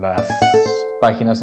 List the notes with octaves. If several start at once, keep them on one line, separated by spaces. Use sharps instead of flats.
D5
G#5
F#5
A4
C5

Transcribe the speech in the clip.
las páginas,